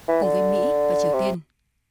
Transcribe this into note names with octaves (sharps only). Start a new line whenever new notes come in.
E3
D3
C3